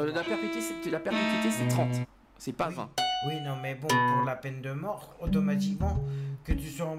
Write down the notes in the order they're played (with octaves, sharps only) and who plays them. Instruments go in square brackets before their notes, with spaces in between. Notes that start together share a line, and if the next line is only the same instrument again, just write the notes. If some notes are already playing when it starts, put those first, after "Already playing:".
[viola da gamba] E4
A3 D#4
B2
[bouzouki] F#5
B2
[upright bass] G3
D#2
C#3
C#4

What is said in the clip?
Euh, mort. la perpétuité, c'est la perpétuité, c'est 30. C'est pas oui. 20. Oui, non, mais bon, pour la peine de mort, automatiquement, que tu sois en